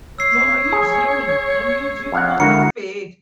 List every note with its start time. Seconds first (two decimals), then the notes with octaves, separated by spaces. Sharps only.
0.19 C#5 E6 C7
0.72 G#4
2.12 F2 F5 F#5
2.40 D3 G#3 E4 F#4 A#4 C#7